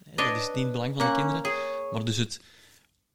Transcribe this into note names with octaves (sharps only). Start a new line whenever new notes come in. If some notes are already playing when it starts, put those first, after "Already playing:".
D4 B4 C#5 D#5
A#3 C#4 F#5
G#4 C#5